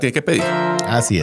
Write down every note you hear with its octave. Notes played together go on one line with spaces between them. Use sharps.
D3 F3 F4 A#4 C5 E5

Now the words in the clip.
tiene que pedir. Así es.